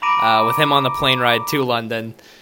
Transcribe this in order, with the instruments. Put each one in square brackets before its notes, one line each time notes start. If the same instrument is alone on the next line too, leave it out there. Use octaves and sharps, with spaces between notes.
[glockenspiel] A#5 B5 D6 A#6 D7 D#7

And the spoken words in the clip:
uh, with him on the plane ride to London.